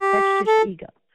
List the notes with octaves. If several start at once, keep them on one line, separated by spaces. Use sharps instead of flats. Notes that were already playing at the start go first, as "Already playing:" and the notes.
Already playing: G4
A4